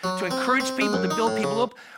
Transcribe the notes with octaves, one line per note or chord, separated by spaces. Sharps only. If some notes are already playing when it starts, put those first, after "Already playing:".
F#3
C4
C4
G#3
F#2
D#4
A2
C#3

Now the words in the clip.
to encourage people, to build people up.